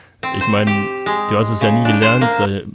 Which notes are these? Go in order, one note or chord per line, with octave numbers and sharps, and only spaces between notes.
C4
C5
G4
G#3
C#3
D4
C5
A#3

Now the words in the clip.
ich meine, du hast es ja nie gelernt,